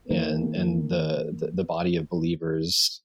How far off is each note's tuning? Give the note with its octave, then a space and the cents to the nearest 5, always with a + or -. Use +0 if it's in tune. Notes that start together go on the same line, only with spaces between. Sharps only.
D#3 +35 A#3 -20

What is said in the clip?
and and the, the, the body of believers,